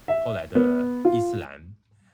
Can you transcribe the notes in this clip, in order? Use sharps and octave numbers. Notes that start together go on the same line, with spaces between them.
E5
B3
F4